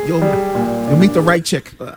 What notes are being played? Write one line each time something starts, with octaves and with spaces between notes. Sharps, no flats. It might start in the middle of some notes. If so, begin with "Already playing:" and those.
Already playing: G#4
G3
A#2
D4
G#4